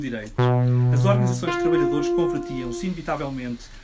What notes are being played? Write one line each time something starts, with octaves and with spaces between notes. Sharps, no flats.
B2
F4